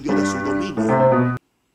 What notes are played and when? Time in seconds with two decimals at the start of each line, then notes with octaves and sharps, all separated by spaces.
0.09 G2 G3
0.77 A2 A3
0.89 C3 C4
1.00 C3 C4
1.11 B2 B3